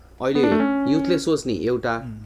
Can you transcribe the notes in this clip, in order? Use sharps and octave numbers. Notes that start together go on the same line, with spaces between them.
B3
D4
A3
C#4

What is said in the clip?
अहिले युथले सोच्ने एउटा